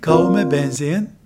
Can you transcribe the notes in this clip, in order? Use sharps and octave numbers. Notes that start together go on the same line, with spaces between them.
C4 F4 A#4 D5